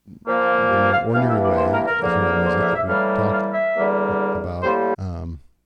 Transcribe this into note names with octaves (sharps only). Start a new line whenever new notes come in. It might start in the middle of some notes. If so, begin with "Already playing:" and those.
A#2 F3 A#3
G4
F5
G2 E3 A#3 F5
E5
D5
C5
A#4
A#4
E2 D3 F3 A#3
C5
E5
E5
A2 E3 G3 A#3 F5
F5
E5
E2 D3 G3 A#3
A2 G3 A#3 C5